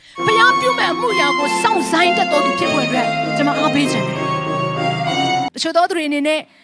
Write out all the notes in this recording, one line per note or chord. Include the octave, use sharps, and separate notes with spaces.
F3 C4 F4 C#6
F3 C4 F4
F3 C4 F4
F3 C4 F4 C6
F#3 A3 C4 F4 A5
F#3 A3 C4 F4
F#3 A3 C4 F4 F5
F#3 A3 C4 F4 C#5
D#3 A3 C4 D#4 D#5
D#3 A3 C4 D#4 F5
D#3 A3 C4 D#4 F5
D#3 A3 C4 D#4 D#5
C3 D#3 F#3 C5
C3 D#3 F#3 C#5
C3 D#3 F#3 C#5
C3 D#3 F#3 F5
C#3 F3 C4 D#4 F#5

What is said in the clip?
ဘုရားပြုမဲ့အမှုရာကိုစောင့်ဆိုင်တတ်တော်သူဖြစ်ဖို့အတွက်ကျွန်မအားပေးခြင်းတယ်။တချို့သောသူတွေအနေနဲ့